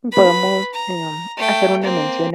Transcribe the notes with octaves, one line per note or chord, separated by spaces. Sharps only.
B4 B5
A#5
A3 G5
A#3 C4